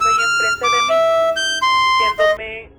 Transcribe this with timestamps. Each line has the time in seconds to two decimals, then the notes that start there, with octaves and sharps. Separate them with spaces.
0.01 E6
0.19 F6
0.64 D6
0.90 E5
1.36 G6
1.62 C6
2.19 D#5